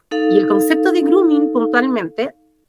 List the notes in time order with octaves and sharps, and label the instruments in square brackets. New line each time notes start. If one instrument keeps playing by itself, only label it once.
[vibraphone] D#4 A4 F5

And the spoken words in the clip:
Y el concepto de grooming puntualmente